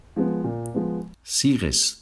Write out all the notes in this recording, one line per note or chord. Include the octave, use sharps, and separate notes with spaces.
F3 G#3 B3
A#2
F3 G#3 B3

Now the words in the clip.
Sigues